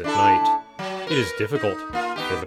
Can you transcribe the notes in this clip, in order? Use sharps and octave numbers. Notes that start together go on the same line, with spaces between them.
D4 E4 A4
F#3
A#4 B4
D#4
A#3 F4
B3 D#4 G4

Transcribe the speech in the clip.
at night. It is difficult for the